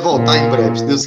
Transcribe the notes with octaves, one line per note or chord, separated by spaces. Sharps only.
A#2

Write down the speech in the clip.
voltar em breve, se Deus